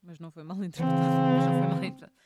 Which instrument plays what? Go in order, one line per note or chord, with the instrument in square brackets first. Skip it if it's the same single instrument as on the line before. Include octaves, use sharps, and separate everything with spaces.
[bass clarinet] C#3 [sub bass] E3 [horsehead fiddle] C4